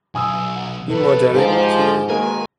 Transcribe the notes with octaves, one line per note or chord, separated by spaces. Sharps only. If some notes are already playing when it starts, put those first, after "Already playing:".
B1 G#5 D#6 E6
F#5
B2 F3 A4 B4
G#2 F3 G4
B2 D#3 G#3 A#3 A#4 G#5